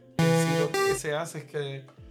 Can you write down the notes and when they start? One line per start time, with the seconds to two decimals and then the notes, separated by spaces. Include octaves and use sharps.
0.19 E3
0.74 G4